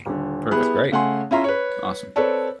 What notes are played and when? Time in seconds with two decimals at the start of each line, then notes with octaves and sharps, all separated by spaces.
0.06 D#1 D3
0.51 B3 E4 G4 G#4 F#6
0.92 C#3 A3 F#5 G#5 C6
1.31 C#4 E4 F4 E5 A#5 C6
1.44 B4 C#5
2.16 C4 A4 B4 C#5 D5 A5